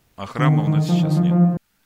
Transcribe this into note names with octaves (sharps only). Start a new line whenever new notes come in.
D3
D#3
D#3
F3
D#3
F3
F3